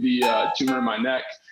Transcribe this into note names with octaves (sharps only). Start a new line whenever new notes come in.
G#5 A5 E6
C4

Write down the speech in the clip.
the uh, tumor in my neck